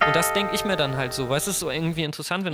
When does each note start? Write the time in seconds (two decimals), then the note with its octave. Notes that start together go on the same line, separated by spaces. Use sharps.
0.01 G4 A4 D#5 F5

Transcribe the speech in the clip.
Und das denke ich mir dann halt so, weil es ist so irgendwie interessant, wenn